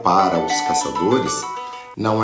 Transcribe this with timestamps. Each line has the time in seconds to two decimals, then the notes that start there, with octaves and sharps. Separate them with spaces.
0.19 D4 F#5 B5
0.35 A4
0.50 D4 F#5 B5
0.66 A4
0.81 D4 B5 E6
0.95 A4 B5 E6
1.11 D4 D6 F#6
1.26 A4 D6 F#6
1.42 F#4 B5 E6
1.56 B3
1.73 B3